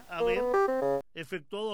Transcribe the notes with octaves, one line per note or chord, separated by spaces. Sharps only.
A#3
B3
G4
C4
C#3